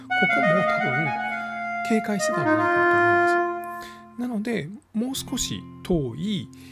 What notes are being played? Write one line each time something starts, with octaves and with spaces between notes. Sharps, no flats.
F#5
F5
D#5
D#5
F5
F#5
F#5
G#5
F#5
F5
D#5
F4
D#4
F4